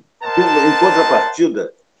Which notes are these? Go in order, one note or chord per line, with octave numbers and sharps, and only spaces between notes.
A#4 C5 D#5 F#5 A5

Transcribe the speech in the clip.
em contrapartida,